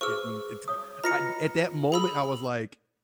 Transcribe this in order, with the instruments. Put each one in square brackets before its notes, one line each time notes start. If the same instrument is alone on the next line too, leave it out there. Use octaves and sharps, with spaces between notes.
[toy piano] G#4 B4 C5 [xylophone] C#6 E6
[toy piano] C#5 D#6
[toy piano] F4 B4 D#5 [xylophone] A#5 A#6 C#7
[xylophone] G#4 B5 E6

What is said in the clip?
getting it's. I at that moment I was like,